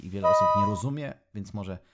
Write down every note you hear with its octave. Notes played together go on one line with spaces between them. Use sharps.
D#5 B5